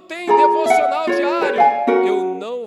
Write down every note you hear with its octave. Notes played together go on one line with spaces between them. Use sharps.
F4 G#4 D5 A#5
E5 F#5
F4 C#5
G4 B4 C#5
D5 F5 G#5
C#4 F#4 A#4 F#5